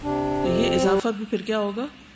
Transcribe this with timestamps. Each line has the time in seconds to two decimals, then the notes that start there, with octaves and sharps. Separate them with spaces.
0.03 C3 D4
0.42 F2 C4
0.81 G3